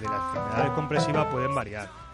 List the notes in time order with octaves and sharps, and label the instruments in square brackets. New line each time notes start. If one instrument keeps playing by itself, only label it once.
[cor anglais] C4
[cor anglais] B3 [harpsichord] D4
[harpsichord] C#4 A#4 G5
[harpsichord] D3 E3 F3 [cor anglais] E4
[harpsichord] G#3 [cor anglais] A4
[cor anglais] C#5